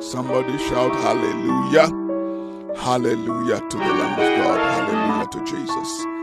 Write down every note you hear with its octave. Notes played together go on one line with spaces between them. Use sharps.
D#4 G4
G3 F#4 C#5 G5 A#5
E4 F#4 G#4 D#5 F#5 G5
A4 A#4 C#5 D#5 F5 A5
G3 A3 C#4 D4 D#5 A5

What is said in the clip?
Somebody shout hallelujah. Hallelujah to the Lamb of God. Hallelujah to Jesus.